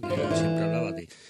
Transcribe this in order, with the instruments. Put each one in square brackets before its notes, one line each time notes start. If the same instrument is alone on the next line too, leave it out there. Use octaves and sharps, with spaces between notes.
[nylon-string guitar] F4
F3
D3
F4
E3